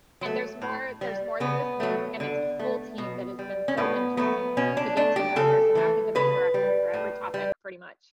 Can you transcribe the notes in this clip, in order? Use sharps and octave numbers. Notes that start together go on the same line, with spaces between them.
F#3 A3
A2
G3
C#3 B3
F#3 A3
D3
A3
B2
G3
C#4
A2 B3
F#3 A3 B3
B2 C#4
D4
A3 D4
G4
C#3 A4
E3 A3
C#3 B4
G3
A2
G3